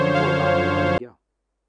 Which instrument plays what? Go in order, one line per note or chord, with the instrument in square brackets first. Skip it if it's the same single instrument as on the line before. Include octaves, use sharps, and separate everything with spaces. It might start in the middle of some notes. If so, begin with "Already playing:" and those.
Already playing: [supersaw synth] F#2 D3 F3 C5 C#5
F5